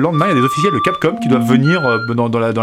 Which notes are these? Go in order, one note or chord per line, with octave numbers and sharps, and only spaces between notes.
D6
A#3
F6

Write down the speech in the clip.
lendemain, il y a des officiels de Capcom qui doivent venir dans, dans la, dans